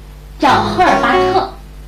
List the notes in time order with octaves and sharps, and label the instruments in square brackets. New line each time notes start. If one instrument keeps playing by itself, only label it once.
[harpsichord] G#2 E3 F3
[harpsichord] E3 F4 A#4 [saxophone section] C#4
[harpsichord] A2 [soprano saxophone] F#4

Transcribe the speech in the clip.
叫赫尔巴特，